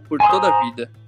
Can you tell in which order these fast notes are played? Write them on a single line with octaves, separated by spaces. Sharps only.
G#5 C6 D#6 C5 A#5